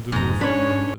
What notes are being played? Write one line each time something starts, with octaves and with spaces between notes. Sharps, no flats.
F1 G#2 A#5
C#4 D4 C#5 B5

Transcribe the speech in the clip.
deux mots sur